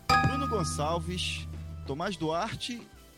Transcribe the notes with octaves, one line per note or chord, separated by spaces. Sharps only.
E2 D#3 B3 G5 D#6 G#6